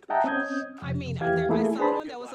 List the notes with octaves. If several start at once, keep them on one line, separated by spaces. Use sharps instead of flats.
D#5 E5 F#5 G5 A5 A#5
C4 C#4 D#5 D#6 G6 G#6
F2 C3
E2 E3 G4 F5 G#6
A3 A#3 E4 G#4 A4
D4 G#4 B4 C5 A5 B5